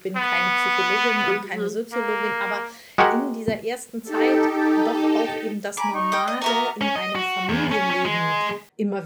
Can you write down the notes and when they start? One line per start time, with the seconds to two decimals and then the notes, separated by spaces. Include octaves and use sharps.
0.17 B3
1.93 A#3
2.98 G#3 F#4 G4 A#4 F#5
4.04 D#4 G4 A4
5.77 G#5 A#5 B5 D6
5.93 D#4 C#6
6.12 D#5 G5
6.28 D5 D#5
6.42 B3 F#4 A#4 E5 A#5 D6
6.81 C#4
6.96 D#5
7.15 F#4
7.49 E2
7.72 C#4
7.90 C#4
8.05 G#3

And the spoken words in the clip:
bin keine Psychologin und mhm. keine Soziologin, aber in dieser ersten Zeit doch auch eben das Normale in einem Familienleben immer